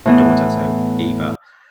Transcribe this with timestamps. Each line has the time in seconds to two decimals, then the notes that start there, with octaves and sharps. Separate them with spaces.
0.06 A2 E3 B3